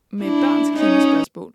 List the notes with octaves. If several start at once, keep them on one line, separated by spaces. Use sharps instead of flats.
D4 E4
C#4 D#4